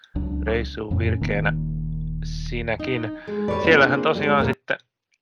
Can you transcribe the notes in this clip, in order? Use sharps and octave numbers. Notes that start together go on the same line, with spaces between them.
C#2 F#3 D4
F2 A2 C#3 C#4
D#1 D#3 A#3
D#4
G#3
G3 B4 C#5 D5
A#3 C4 D4 F4 G#4
G3 G#3 C#5
D2 A#2 A#3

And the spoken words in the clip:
reissuun virkeänä sinäkin. Siellähän tosiaan sitten